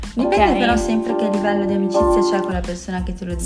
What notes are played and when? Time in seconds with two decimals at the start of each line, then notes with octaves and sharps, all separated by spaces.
0.23 G3 D4 F4
1.09 G3 D4 F4
1.94 G3 D4 F4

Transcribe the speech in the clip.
Dipende ok? però sempre che livello di amicizia c'è con la persona che te lo dice.